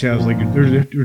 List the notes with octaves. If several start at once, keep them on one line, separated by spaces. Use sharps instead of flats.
B2
A#2 F3
G#2
G#2